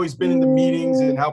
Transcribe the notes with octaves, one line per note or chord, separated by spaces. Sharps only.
C4
C4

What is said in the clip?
he's been in the meetings and how